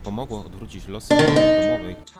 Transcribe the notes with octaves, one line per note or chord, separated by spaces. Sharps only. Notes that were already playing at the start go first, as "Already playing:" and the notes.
D4
D#3
D3
D#4